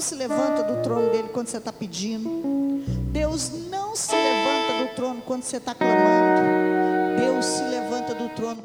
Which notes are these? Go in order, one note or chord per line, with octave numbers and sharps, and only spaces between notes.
D4 D#5
A#2
A4 A#4
E4
C#4
B1
E4 A4
F#3 D#4 A#4 F#5